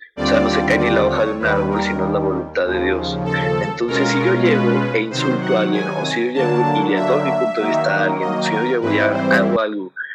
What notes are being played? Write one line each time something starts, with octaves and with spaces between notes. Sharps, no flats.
D#2 D3 G3 C4 F4 D5
D5
C#5
D#2 D#3 G3 B4
A#4
D#2 C#3 F3
A4
B2 G#3 C#4 F4 A#4
B4
C3 D#3 F#3 C5
F#5
G#5
D3 F#3 A#3 D4 A5
E5
D#3 F#3 A#3 D#4
D#5
A#4
G#2 E3 G3 C4 E4 B4
C5